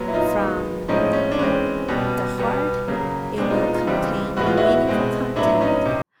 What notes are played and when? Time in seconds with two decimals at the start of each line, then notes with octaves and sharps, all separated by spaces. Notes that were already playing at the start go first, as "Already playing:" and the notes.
Already playing: A#2 F#3 B3
0.08 E4
0.14 D#4 F4
0.38 D#3 G#3 B3
0.88 A2 F3 G#3 C4 C#4 D#4
1.13 C#4
1.31 D4
1.38 E3 G#3 C4 C#4
1.88 B2 G3 B3
2.38 B2 G3 B3
2.88 C#3 F#3 A#3
3.37 B2 G#3 B3 C4 D4
3.50 D#4 F4
3.62 D#4 F4
3.75 D#4 F4
3.87 C#3 E3 G3 C4
4.37 A2 E3 G#3 B3 F#4
4.47 F4
4.57 E4 F#4
4.87 B2 G#3 C4
5.36 A2 F#3 B3 D4 E4
5.61 C#4 D#4
5.85 C3